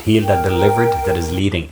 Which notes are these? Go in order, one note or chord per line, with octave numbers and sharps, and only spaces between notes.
A#4 G5